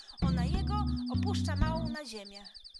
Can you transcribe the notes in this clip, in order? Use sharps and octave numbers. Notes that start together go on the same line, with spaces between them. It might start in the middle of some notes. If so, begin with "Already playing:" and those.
D2 C3 E3 F3
B3
F#2
A1 A#2 A#3